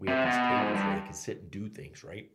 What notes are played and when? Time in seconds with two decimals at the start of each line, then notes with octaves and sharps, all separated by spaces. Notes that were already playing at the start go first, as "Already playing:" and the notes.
0.08 C3
0.25 B2
0.58 G#2
0.74 G2